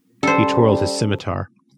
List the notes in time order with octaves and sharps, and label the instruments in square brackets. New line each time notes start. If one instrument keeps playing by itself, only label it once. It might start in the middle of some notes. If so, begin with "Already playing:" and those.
[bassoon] G3 [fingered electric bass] C#4 [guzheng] A4 C5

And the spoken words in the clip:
He twirled his scimitar,